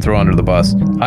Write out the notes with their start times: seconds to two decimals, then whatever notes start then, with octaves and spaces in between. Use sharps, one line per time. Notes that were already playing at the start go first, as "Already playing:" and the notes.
0.03 D1
0.19 E3
0.32 A1
0.60 G3
0.81 D#3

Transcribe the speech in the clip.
throw under the bus. Okay.